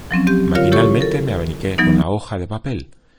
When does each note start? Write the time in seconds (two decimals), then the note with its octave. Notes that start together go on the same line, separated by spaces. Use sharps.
0.11 F3 F#3 C4 C#4
0.27 C4 G4 G6
0.55 D3 F4 A#4 C#5 F5 F6
0.72 E4 G4 A4 C#5 C#6
1.01 A4 A#4
1.78 E3 F#3 B3 D#4